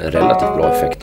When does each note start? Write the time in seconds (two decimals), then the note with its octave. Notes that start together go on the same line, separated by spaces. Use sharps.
0.15 G#3
0.21 F#3
0.42 G#3
0.63 B3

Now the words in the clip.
relativt bra effekt